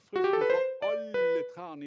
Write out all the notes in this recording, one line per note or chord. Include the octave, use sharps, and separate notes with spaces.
F#4
G4
A4
B4
C5
D5
B4